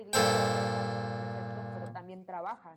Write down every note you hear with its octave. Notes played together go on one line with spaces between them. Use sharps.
G2 A#2 A4 C5 G5